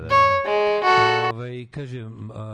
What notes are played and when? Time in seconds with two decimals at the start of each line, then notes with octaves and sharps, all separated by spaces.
0.10 C#5
0.45 G#3
0.84 F#4 A4